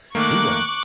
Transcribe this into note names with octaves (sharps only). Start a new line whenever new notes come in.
D#3 A3 A#3 C#6 D6 F#6